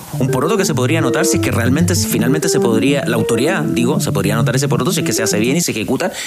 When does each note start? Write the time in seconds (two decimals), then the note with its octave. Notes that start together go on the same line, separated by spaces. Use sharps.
0.13 D3
0.28 G4
0.44 G4
0.59 A3
0.74 A#2
0.89 E4
1.05 A#4
1.20 E4
1.35 G2
1.50 G2
1.65 F3
1.80 G2
1.96 A3
2.11 E3
2.27 G4
2.42 G4
2.58 G3
2.72 C#4
2.87 E3
3.03 E3
3.18 A#4
3.33 E4
3.49 A3
3.64 E4
3.79 F3
3.94 D3
4.10 D3
4.24 D3
4.40 C#3
4.55 C#3
4.71 E3
4.86 E3
5.01 E4
5.17 G4
5.31 F3
5.47 F3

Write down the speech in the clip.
un poroto que se podría notar si es que realmente, finalmente se podría, la autoridad, digo, se podría notar ese poroto si es que se hace bien y se ejecuta